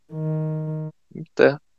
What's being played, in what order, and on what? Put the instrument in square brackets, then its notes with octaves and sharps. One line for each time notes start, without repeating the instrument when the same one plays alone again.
[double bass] D#3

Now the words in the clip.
Então,